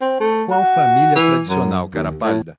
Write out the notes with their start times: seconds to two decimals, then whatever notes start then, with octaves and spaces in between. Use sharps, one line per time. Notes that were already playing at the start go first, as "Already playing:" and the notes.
0.01 C4
0.20 A3
0.51 F#4
1.15 E3
1.48 F#2
1.94 D#2
2.23 A2